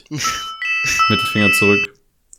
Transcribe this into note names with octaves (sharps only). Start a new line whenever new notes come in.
E6
B6 E7
E6
B6 E7